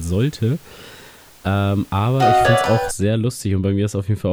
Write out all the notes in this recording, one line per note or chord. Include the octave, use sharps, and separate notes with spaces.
F#4 D#5 F5
C#5 D5 E5 F#5
B4 G5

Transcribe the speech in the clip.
sollte. Ähm, aber ich finde es auch sehr lustig und bei mir ist auf jeden Fall